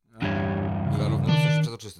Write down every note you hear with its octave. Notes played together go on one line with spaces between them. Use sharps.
E2 G2 D4 G4 C#5
C#3
D#3 D4